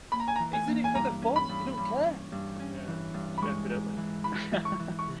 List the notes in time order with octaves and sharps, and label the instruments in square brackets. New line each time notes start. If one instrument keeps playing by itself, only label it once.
[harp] A#3 [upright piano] B5
[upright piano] A#5
G#5
A#5
[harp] E3
[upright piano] G#5
[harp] A#3
[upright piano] G#5
[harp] G2 [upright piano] A#5
[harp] C#4
[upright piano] B5
[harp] G2
G2
C#4
G2
C#4
E3
G2
[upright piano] B5
[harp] G#3 [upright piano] C#6
[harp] G#2
E3
[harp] E3 [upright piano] B5
[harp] E3
[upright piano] C#6
[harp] E3
[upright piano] C#6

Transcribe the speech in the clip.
He's in it for the fun. He don't care. yeah, Yeah. definitely.